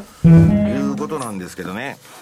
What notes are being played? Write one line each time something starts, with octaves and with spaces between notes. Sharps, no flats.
E3
G2
G#3